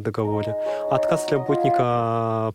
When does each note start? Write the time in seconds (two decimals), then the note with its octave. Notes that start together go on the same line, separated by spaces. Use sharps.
0.25 D#4 A#5
0.46 G#3
0.66 G#3 C#5
0.88 D#4
0.96 C#5
1.08 F#3 D#5
1.29 F#3
1.36 D#5
1.49 F4
1.64 F5